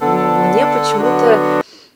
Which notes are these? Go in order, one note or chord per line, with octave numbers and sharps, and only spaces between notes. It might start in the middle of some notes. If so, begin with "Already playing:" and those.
Already playing: D3 B3 D4 A4
D3 F#3 B3 D4 F#4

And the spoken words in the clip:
Мне почему-то